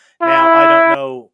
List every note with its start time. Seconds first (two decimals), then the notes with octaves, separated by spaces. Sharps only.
0.22 E4